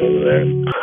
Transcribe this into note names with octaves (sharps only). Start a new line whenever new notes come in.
F3 F#4
C#3